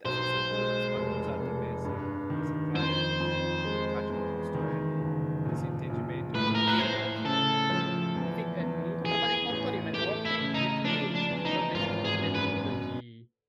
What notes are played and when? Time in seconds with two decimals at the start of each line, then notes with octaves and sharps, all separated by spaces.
0.05 B1 C5
0.51 G#3
0.95 F1
1.40 F1
1.85 G2
2.30 D#3
2.74 F2 C5
3.20 F2
3.65 G#3
4.10 E2
4.54 D#3
5.00 F#1
5.45 A#1
5.90 A#1
6.35 A2 B4
6.55 A#4
6.68 B4
6.79 A2 C5
7.24 C#3 A4
7.70 F3
8.15 E2
8.60 E2
9.04 E3 G#4
9.50 A1
9.94 A3 G4
10.25 E4
10.40 C#3
10.54 D#4
10.84 F3 D4
11.15 D4
11.30 E2
11.45 D#4
11.75 G#1 F4
12.05 G#4
12.19 F#2
12.35 B4
12.65 B2